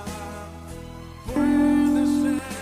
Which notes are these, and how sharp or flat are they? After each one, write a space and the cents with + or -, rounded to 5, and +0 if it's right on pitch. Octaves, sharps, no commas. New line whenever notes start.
B3 +25 D4 +0